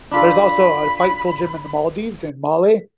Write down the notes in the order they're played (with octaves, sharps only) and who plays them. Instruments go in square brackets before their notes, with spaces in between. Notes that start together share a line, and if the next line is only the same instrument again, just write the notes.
[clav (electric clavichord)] D4 F4 A4 [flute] B5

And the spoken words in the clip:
there's also a fight soul gym in the maldives in male